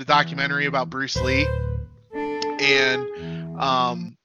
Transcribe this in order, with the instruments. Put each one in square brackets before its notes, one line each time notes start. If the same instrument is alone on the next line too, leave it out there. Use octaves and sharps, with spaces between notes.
[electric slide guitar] E2
[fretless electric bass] D1 [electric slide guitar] B4 [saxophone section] C5
[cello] D4 A4
G#4
E2
F3